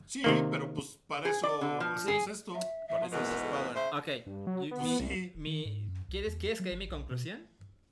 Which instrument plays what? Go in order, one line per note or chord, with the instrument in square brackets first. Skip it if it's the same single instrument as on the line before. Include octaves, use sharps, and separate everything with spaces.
[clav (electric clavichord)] C3 D#3 A#3
[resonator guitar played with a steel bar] G#4
D5
D3
F3
G#4
[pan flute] E5
E5
[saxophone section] E2 G#2 B2 [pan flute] A#4
[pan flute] A4
[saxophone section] C#3 C5 [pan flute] E5
[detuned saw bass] G2
F#3
B3
C2
[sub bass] D1
D#3
G#2
F#2
C2
E2
F#3
G1
B1
B2